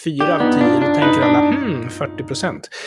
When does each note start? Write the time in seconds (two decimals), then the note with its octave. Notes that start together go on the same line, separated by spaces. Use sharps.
0.20 D4 G4
0.40 B3 D#4
0.61 D4 F4
0.82 D4
1.02 D#4 B4
1.22 D4